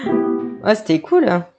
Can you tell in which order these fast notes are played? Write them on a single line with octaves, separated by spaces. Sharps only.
A3 G4 E4 B3